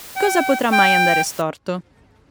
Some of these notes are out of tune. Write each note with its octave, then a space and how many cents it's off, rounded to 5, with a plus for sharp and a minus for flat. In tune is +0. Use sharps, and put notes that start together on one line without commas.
G5 -40
G5 +10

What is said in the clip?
cosa potrà mai andare storto?